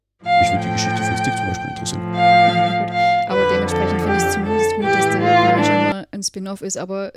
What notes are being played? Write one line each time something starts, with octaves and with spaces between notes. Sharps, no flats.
A2 F3 F5
G5
A2 F3
F5
F5
F2 D3 F3 B4
A4
G4
A4
A2 E3 G4
F4
D4